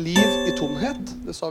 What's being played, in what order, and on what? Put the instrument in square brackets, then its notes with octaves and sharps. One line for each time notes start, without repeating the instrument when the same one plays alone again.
[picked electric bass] B3 [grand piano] G4 C5 C#5 [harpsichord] A5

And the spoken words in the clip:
liv i tomhet. Det sa